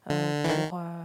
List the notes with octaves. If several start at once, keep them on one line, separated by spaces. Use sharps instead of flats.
D3
E3
D#3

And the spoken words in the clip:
pour